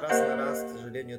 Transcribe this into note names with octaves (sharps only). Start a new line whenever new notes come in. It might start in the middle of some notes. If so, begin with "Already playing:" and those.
A#3 G4 A#4 C5 D#5 F#5